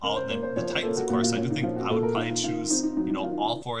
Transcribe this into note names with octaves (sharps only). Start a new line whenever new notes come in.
C#3 A#4
C5
A#3 C#5
C5
F3 C#5
C5
A#3 A4
F#4
A#2 F#4
F4
A#2 C#4
D#4
F3 F4
F#4
A#2 A4
A#4
D#3 F4
D#3 F4
C4 D#4
D#4
F#3 D#4
D#4
D#3 F4